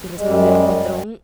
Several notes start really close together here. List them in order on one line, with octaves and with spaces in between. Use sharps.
G#3 G3 F#2